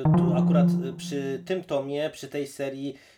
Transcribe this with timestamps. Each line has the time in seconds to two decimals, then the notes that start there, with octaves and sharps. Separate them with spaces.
0.05 D#3
0.14 F3